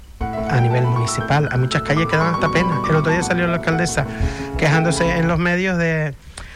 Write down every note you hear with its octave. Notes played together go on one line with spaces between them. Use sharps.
A2 F#5
E5
A2
F#5
F#3 G5
A3 A5
A2 B5
C#6
A2 E6
A2 G6
A2
F#6
F#3
A3 E6
A2
D6
A2
B5
G3 C#6
C#6
B2
C#6
G3
B5
B2 C#6
D6
G3
C#6
B2 A5
A2 F#5
A2
E5
F#3
A3 F#5
A2
A2
C#3
C#3
E3
A3 G5
C#3
B5
C#3